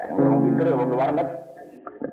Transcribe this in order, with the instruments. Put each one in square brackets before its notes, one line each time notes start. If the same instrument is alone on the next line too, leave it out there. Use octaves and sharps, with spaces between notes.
[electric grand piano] C#3 E3 C4 C#4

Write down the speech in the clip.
Yang orang pinter ya orang luar negeri.